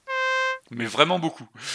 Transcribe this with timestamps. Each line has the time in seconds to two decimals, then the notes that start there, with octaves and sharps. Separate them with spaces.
0.09 C5